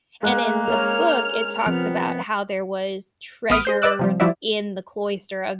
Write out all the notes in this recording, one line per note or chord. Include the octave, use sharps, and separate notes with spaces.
G#3 A#3 F#6
A#4 C#5 F6
F3 B3 C4
A1 B3 B5 D#6 F6 D7
G#4 C5 G6
B4 D5 D#5 D6 E6 F#6
C3 F3 G3
F3 G3 E4 F#4 D5 E5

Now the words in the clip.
And in the book, it talks about how there was treasures in the cloister of